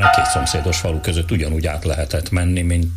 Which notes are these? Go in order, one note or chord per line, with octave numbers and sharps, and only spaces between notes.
F5 F#5 A5 A#5 D#6 F6